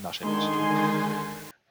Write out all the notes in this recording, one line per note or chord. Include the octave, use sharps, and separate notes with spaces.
D3 D#3 G#3 G#5 C6